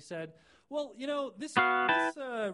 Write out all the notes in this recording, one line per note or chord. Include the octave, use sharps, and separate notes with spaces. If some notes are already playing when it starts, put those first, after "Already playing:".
B3 F#4 F5
E4 B4 G5 A5